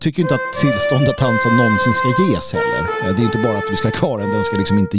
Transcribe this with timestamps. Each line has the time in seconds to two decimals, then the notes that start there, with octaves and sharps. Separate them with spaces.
0.23 C5
0.56 D5
1.22 C5
2.55 A#4
2.88 A4
3.20 A4
4.20 A#4